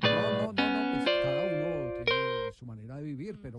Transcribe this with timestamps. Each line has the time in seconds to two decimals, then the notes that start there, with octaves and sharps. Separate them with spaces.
0.03 B1 A2 G#4 B4 D5
0.58 B3 C#4
1.06 F4 C5 D5
2.07 A#4 C5